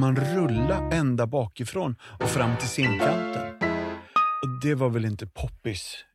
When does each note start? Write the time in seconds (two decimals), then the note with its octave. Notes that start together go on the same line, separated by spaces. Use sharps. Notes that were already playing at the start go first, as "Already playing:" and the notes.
0.15 G3 F4
0.56 C#2 D#4
2.20 A1 E2 B2
2.62 D7
2.82 G2 B6 E7 F#7
2.99 A3 F4 C#5 E5 F5
3.61 F2 G#3 E4 B6
4.16 D#6